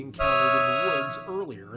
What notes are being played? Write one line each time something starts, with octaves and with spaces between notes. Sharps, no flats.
C#5 E5 D#6 F6